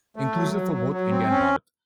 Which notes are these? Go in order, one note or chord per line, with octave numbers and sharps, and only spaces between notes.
A3
F#3
F#3
F#3
F#3
C4
C#4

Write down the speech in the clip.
inclusive for both India and Bharat.